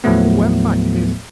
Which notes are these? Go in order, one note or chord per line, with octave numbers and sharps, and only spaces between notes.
D#2 A2 F3 F#3 A3 B3